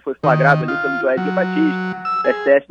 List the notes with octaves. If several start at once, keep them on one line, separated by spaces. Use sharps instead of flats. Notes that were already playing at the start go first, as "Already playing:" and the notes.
D#3
F4
F#3
E6
G#4